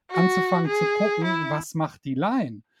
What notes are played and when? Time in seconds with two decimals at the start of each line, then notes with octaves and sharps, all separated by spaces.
0.11 F#4
0.67 G#4
1.24 E4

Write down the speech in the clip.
anzufangen zu gucken, was macht die Line,